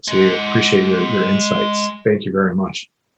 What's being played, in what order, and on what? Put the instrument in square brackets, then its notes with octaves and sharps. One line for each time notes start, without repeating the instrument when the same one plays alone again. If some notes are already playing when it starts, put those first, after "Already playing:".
[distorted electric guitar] G#3 F#5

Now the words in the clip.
So we appreciate your your insights. Thank you very much.